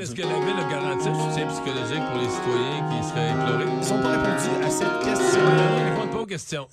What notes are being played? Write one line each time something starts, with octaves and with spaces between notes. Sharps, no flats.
F#3 G#4
C#4
C#4
F#3
D#3
A#3
C#4
A#3
G#4
D#4 A#4
C4
C#5
F#3
F#4
F#3 G#4
F#4
G#3 F4
D#3
D#4
D#3
C3
F#3
C3
C3
D#4
C#3
F#3
D#4
A#3 F4
C3
C3 F#4
F4
F#4
D#3
C#5
A#3 C5
C#3
A#3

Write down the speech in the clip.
est-ce que la ville a garanti un soutien psychologique pour les citoyens qui seraient éplorés? Ils n'ont pas répondu à cette question-là. Mais voyons, ils répondent pas aux questions.